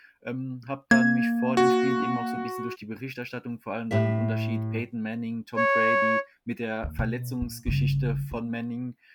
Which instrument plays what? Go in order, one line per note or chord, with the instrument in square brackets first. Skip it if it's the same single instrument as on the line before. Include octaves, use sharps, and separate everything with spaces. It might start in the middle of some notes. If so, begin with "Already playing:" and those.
[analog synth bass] A#3 [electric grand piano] G#6
[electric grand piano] F#4
[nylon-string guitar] A2 G4 E5
[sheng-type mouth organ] C#5
[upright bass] D#2
B2
A#2
G1 C#3
A3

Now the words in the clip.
Ähm, habe dann mich vor dem Spiel eben auch so ein bisschen durch die Berichterstattung, vor allem dann im Unterschied Peyton Manning, Tom Brady mit der Verletzungsgeschichte von Manning